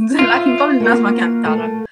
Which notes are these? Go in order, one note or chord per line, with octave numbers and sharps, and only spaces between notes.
F4 C5 E5
A#3 F#4 A#4
A3